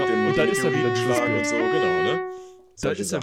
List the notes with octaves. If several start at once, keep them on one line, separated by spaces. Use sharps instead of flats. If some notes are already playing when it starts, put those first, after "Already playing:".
Already playing: F#4
G4
F#4
D4
F#4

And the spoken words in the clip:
mit dem, mit und dem ist ja wieder dieses Bild. und so, genau, ne? da ist Sachen.